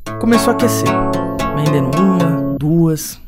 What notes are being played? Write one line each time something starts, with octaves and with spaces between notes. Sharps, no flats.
A2
F#3 A3 C#4
A2
F#3 A3 C#4
F3
A3 C#4
F3
A3 C#4
C#3